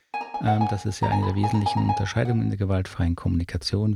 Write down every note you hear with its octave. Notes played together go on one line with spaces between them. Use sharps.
G#5
A#5
G#5
F#5
G#5
A#5
G#5
B5
G#5
A#5
G#5
A#5
G#5
F#5